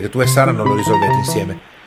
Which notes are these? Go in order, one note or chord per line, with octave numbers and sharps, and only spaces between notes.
C3 C6
E3
C3 B5
A#5
E3
A#5
A5
C3 A#5
E3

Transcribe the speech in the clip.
che tu e Sara non lo risolvete insieme.